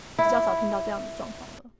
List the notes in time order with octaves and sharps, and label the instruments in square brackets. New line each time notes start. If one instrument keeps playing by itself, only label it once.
[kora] E4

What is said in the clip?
比较少听到这样的状况了。